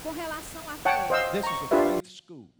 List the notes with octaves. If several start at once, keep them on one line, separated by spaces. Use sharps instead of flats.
C#5 F#5 G5 A5
C5 D#5 F5 E6
A#5 C#6
D4 F4 G4 B4 E5